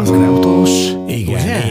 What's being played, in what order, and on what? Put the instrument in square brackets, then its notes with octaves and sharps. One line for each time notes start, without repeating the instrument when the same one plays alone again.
[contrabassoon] F#2